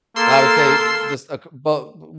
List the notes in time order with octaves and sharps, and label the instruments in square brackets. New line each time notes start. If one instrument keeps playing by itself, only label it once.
[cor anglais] A#3 [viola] A4 [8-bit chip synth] C6 E6 C7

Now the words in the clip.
But I would say just ac- but